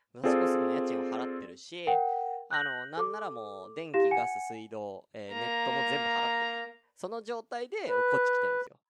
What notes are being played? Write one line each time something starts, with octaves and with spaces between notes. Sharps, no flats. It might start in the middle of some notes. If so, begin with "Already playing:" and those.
C4 F4 G#4 A4 D5
A#4 F#5 G5
F#6 G6 A#6 F#7
A4 D6
E4 G4 F5 A#6 E7
F#5 G#5 C#7
A#3 A#5
B4